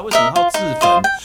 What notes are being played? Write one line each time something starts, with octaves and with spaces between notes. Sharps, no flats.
A#4 D#5 E5
F4
D#4
F4 C5 D#5
G5